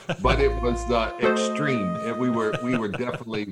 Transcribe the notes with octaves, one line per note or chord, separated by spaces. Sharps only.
A1 F4
A3 F#4 A4 C5 D#5